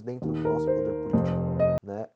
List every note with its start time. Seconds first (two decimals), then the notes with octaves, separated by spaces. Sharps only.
0.22 D#2 D#3
0.45 A#4
0.67 C5
1.13 F1 F2 F3
1.60 D#5